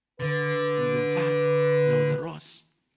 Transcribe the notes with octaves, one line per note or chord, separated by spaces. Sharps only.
D3 B4